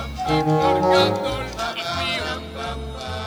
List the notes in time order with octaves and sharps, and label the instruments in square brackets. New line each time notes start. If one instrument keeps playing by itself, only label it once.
[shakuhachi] F#5
[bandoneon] D#3 [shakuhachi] G#5
[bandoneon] D#3
F#3
F#3
G#2